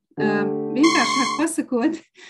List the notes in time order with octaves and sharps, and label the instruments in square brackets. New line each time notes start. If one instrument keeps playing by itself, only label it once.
[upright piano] D3 A3 G4
[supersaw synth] C6 C#6 C7